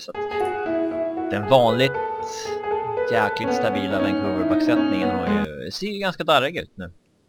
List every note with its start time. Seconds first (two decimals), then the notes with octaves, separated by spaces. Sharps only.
0.15 G#4
0.31 G#4
0.40 F#4
0.66 E4
0.91 E4
1.17 F#4
1.43 G#4
1.68 B4
1.94 A4
2.20 A4
2.45 G#4
2.63 G#4
2.71 A4
2.97 B4
3.13 B4
3.22 A4
3.44 C#4
3.48 B3
3.73 C#4
3.91 D#4
3.99 C#4
4.24 D#4
4.40 E4
4.50 D#4
4.67 D#4
4.76 C#4
5.02 B3
5.27 G#3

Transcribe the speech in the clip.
Så att den vanligt jäkligt stabila Vancouver-backsättningen har ju, ser ju ganska darrig ut nu.